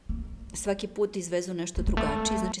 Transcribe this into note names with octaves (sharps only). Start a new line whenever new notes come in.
A#3
A3
G#3
A3